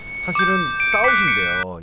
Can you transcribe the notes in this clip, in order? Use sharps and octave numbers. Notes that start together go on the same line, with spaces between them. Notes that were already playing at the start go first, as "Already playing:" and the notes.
Already playing: C#7
D6 G6
D7
C#7
D6 F#6 B6
C#7